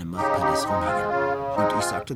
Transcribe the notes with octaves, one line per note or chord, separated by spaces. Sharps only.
C#3 D#4 G4
D#4 G4
G#3 C4 D#4
F4
C#3 F4
G#3 C4 D#4
F4